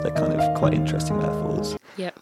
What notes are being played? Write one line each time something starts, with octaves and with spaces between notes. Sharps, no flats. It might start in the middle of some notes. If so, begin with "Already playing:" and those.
Already playing: D#2 D5
D#3 D#5
F5
D#2
G#3
G#3